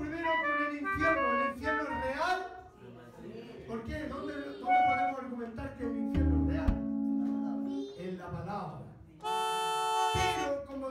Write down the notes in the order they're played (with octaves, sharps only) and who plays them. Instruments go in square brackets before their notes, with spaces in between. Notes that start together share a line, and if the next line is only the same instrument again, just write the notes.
[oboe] B5
D5
G4
G4
C#5
A4
A#5
[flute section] F#5
[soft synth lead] C#4
[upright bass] D#2
A3
[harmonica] F#4 A4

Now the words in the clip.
primero con el infierno. ¿El infierno es real? ¿Por qué? ¿Dónde, ¿Dónde podemos argumentar que el infierno es real? En la palabra. Pero como